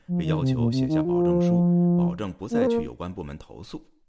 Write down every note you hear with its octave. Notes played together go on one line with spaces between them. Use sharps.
F3
D#3
C3
A#2
C3
D#3
F3
A#3
C4
A#3